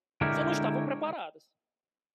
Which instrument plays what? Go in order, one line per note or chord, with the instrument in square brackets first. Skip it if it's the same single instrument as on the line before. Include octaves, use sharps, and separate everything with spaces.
[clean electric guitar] D3 G#3 E4 G4 A#4 C#5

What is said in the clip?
só não estavam preparadas.